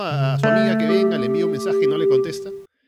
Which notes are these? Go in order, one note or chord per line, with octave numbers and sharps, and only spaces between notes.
C#3
A3
G4